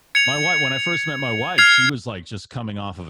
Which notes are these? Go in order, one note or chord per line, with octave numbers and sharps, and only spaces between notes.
G#6 C#7 F7
F6 G#6 C7 F7